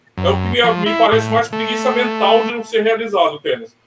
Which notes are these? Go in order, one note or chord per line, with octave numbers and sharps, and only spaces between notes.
F#2
F3
E4
A2
A3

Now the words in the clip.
é o que me, me parece mais preguiça mental de não ser realizado o tênis.